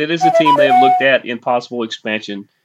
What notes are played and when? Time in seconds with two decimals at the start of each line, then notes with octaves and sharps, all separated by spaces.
0.21 F#5
0.33 E5
0.45 B5
0.57 D5
0.69 F#5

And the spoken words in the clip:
It is a team they have looked at in possible expansion